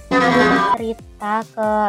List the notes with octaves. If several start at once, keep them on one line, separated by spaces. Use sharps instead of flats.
F#2 B3
F2 A#3
E2 A3
F2 G#3
F#2 G3